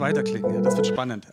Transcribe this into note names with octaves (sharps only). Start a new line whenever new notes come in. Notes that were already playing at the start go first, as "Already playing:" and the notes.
Already playing: A#2 G3
A4
A#2 G3 B4
B4
A4